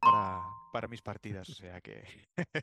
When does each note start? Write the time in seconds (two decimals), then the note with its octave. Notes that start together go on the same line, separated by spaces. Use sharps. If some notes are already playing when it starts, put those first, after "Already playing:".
0.03 A#5 C6